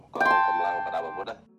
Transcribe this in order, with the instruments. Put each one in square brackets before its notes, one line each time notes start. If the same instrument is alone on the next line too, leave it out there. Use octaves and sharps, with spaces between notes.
[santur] D6
G5
C6
A5